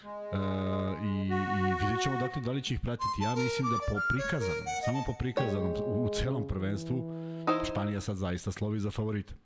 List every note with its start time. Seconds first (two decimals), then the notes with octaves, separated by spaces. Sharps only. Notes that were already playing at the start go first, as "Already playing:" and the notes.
0.01 G#3
1.29 F#4
3.00 C6
3.20 A5
3.35 A#4
3.63 D6
3.81 D5
3.96 F6
4.18 C#5
4.40 A#4
4.66 F#5
4.82 D#5
4.94 A5
5.37 G#3 G4 C#5
6.23 C#3
6.57 E3
7.47 D#4 E4 C5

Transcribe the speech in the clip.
Uh, i, i vidjet ćemo dakle da li će ih pratiti. Ja mislim da po prikazanom, samo po prikazanom u, u celom prvenstvu Španija sad zaista slovi za favorita.